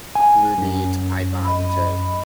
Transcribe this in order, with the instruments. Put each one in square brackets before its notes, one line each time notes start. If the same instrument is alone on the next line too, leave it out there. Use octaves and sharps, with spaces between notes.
[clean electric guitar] G#5
[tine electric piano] F#2
[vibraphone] D#5 B5